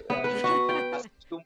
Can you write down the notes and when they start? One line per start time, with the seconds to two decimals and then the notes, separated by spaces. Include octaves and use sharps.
0.10 B3
0.24 B4
0.44 F#4
0.69 G5